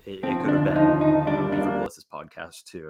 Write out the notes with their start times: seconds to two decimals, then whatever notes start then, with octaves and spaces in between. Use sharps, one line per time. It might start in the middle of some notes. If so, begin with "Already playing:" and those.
0.23 F3 C4
0.40 D3
0.49 D4
0.57 D#2
0.76 F3 D#4
0.92 D3
1.01 D#4
1.09 F3
1.27 G3 D4
1.44 A#3
1.52 D4
1.61 A#3